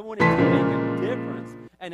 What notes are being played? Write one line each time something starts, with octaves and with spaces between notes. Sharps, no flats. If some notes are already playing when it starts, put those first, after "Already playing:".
C2 E3 A3 A5 C6 B6
A#2 C#3 F3 G#3 A#3 D4